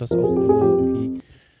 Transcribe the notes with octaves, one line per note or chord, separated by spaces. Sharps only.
F3 A#4
G#4
F2
G4
F2 G#4
F3 G4
F2
F2